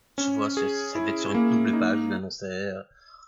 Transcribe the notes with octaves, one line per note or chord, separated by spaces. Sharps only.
C#4
G#4
E4
A#3
D#4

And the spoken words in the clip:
Je vois ça devait être sur une double page, il annonçait euh,